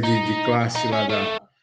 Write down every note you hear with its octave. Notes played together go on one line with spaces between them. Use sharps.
D#4
D#4
C#4
A3